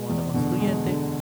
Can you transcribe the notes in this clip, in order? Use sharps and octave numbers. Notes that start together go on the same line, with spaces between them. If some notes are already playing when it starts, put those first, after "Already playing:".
Already playing: G#3
E2
B2 D3
G#3
D3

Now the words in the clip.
momento constituyente